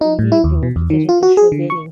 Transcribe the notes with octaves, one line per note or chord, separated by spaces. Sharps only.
D#4
A2
E4
D#2
B2
E2
D#3
F4
F#4
G#4
D3
C#6